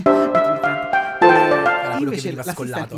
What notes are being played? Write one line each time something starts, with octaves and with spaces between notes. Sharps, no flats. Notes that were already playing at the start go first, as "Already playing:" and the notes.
D4 G4 C5 E5
E5
F5
G5
F4 A4 C5 A5
G5
A5
D5
F5